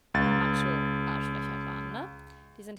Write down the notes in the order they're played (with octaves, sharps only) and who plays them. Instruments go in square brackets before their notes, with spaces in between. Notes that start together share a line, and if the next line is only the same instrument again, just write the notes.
[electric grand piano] C#2 A6